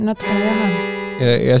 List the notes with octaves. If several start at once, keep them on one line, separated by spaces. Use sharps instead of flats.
G3 G#4 B4